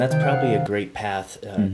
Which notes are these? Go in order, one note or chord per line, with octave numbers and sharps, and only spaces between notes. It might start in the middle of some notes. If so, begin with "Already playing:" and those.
Already playing: C3
D#3 G5
F#5
F5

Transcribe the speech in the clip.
that's probably a great path uh, mm-hmm.